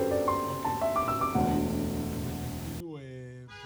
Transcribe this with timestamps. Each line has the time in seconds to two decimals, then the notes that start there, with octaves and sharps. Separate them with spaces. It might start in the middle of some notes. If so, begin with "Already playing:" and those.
Already playing: G1 F#2 G4 A4 B4 C5
0.11 D5
0.28 C6
0.65 A5
0.81 E5
0.96 D6
1.08 E6
1.21 D6
1.35 E1 D2 D3 F#5